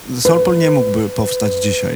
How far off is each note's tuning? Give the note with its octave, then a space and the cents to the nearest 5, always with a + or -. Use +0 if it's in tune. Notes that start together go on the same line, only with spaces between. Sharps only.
B4 +30